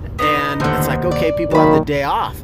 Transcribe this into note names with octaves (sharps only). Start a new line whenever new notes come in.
B3 D#4
D#2 A2 D3 C5 F#5
D5
D#3 F#3 A#3 A5 B5